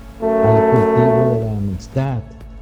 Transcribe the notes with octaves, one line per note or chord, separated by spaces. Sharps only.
F#2 A3